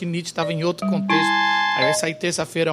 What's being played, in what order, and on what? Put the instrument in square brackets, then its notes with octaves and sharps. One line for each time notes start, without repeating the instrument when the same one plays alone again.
[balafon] D5
G3
[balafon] E4 [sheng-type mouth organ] G#5 A5 C6
[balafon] D#5